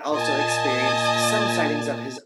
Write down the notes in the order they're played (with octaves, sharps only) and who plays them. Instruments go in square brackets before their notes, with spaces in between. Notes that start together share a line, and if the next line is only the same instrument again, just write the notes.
[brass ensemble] A#2 [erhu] D#5 [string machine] G#5 A5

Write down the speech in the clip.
also experienced some sightings of his